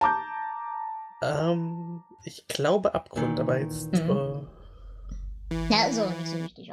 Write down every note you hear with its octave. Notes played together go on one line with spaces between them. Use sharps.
A5 A#5 D6 G6
A#2 D#3 E3
E3